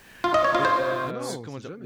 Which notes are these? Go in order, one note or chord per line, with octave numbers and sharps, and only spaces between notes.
F4
D#5
C#5
F4
C5